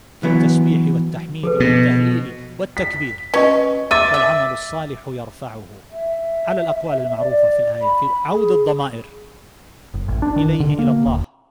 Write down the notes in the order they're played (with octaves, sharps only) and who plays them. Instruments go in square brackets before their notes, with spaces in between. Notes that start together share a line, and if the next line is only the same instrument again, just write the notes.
[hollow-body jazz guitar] E3 F#3 B3
[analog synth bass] F3 [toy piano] G#4 A4 B4
[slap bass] B2 [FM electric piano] B3
[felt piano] B6
[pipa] C#4 [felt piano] B4 D#5
[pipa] E5 [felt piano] D6 A6 D#7
[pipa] E5
[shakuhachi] E5
D5
B5
G#4
[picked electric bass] F#1
A1
D4
D#3
D3
A#3
D#1